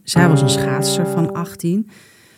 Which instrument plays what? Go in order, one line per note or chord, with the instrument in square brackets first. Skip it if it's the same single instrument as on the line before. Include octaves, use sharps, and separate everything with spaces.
[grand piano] C#3 [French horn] G3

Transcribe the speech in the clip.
Zij was een schaatster van 18.